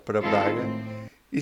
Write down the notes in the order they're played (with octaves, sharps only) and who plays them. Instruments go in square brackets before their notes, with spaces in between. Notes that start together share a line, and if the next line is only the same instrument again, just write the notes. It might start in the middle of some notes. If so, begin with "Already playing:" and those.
[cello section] D#3 G#3 C4 E4 F4 A4
A2 C4